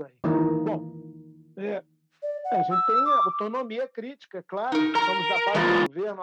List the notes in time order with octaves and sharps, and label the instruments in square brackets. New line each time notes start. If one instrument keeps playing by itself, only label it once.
[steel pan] D#3 E3 A#3 D#4
[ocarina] D5
F#5
E6
D6
[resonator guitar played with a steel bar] D#4 A#4
[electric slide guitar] A#4 [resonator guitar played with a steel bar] A#5
[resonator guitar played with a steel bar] E3 F3 A#3 [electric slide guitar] G#3 B3 F4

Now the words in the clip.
aí. Bom, é, a gente tem autonomia crítica, é claro. Somos da base do governo,